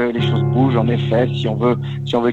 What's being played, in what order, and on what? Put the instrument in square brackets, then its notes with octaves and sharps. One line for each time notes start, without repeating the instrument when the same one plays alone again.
[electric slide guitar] G#2 C#3 F4 F#4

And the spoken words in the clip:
les choses bougent, en effet, si on veut, si on veut